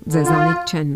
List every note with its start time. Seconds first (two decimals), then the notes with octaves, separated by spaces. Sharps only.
0.09 D3
0.25 F4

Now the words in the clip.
ձեզանից չեն